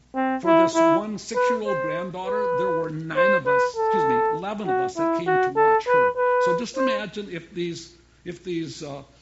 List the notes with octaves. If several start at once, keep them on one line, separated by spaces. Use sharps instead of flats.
C4
E4
E4
B4
C5
B4
C5
B4
A4
F#4
E4
F#4
A4
B4
B4
C5